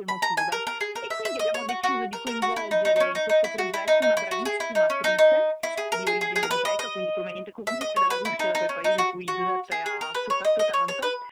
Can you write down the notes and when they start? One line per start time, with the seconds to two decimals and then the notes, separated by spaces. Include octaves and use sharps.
0.08 B5
0.22 A#5
0.37 G#5
0.52 A#4
0.67 A#4
0.81 G#4
0.95 A#4
1.10 E5
1.25 E5
1.39 D#5
1.54 C#5
1.69 F#4
1.84 F#4
2.13 A#4
2.27 A#4
2.42 F#4
2.56 E4
2.71 D#4
2.85 D#4
2.96 D#4
3.00 C#4
3.15 D#4
3.29 D#4
3.44 E4
3.58 F#4
3.74 E4
3.88 D#4
4.02 D#4
4.17 E4
4.31 F#4
4.45 G#4
4.60 E4
4.75 D#4
4.90 C#4
5.04 D#4
5.19 D#4
5.63 E4
5.77 G#4
5.92 A#4
6.07 G#4
6.21 G#4
6.36 G#4
6.43 A#4
6.51 B4
6.65 D#5
6.79 D#5
7.67 E5
7.81 D#5
7.96 C#5
8.10 B4
8.25 E4
8.39 D#4
8.55 D#4
8.69 C#4
8.84 D#4
8.98 F#4
9.28 F#4
9.72 G#4
9.86 G#4
10.01 A#4
10.14 B4
10.30 C#5
10.45 D#5
10.59 D#5
10.74 C#5
10.88 C#5
11.02 B4